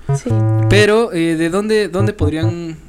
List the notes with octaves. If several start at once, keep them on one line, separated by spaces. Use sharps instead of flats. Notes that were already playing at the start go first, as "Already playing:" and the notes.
C#3
A2
A2
F#2
A2